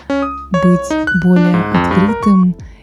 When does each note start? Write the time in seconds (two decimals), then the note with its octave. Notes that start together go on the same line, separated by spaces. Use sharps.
0.10 C#4
0.22 D#6
0.54 C#5
0.90 D#4
1.07 F#6
1.36 D4
1.54 G#2
1.74 F2
1.91 G2
2.08 A#4
2.23 C#6